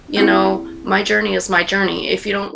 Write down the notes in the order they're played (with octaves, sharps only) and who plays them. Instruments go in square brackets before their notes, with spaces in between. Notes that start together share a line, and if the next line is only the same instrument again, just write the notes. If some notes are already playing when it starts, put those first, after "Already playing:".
[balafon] A#3 C4 E4 F4 G4 G#4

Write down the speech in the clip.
you know, my journey is my journey. If you don't